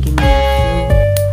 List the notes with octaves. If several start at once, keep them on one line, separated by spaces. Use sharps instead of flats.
G#4 C#5